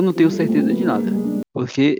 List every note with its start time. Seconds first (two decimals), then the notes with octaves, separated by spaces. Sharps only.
0.15 F3
0.25 G3
0.33 A3
0.40 A#3
0.49 C4
0.59 C4
0.70 B3
0.80 A#3
0.91 G#3
1.03 G3
1.13 G#3
1.24 D4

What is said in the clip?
não tenho certeza de nada, porque